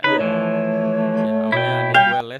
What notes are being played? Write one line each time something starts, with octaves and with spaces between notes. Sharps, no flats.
D#4 B4 C#5
E3 F3 A3
B2 E4 G5
G3 F5 G5